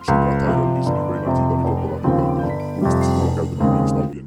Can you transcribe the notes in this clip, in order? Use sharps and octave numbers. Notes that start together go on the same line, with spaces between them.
C#2
C3 F3
G1
F2 C3
F1
D#2 C#3 F3 C4
G1
F2 C3 G3
F1
D#2 C#3 G#3 C4